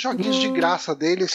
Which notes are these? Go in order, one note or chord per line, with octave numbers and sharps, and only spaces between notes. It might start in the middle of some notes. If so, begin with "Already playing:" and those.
B3
F#3
C4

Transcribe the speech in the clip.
joguinhos de graça deles